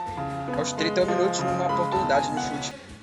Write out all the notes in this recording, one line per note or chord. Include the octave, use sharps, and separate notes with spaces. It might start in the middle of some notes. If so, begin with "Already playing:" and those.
Already playing: F3 A5
C#3
B3
G#3
F3
C#3
G#3 B5
A5
B2
G#5
B2
F#5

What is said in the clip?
aos 31 minutos numa oportunidade no chute